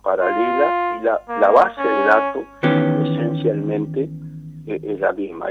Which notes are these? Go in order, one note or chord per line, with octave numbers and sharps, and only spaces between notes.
F4
A#3
C#4
D#3 E3 B3 C#4 G4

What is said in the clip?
paralela y la, la base de datos esencialmente eh, es la misma.